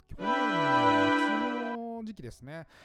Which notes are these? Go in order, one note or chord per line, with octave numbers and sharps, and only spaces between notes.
D4 E4 B4 E5 G5 B5